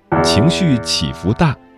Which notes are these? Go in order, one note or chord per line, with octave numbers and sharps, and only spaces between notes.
E2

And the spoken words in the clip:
情绪起伏大，